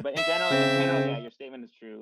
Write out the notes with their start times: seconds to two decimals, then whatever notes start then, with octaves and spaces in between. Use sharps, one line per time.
0.16 E5
0.50 C#3 C4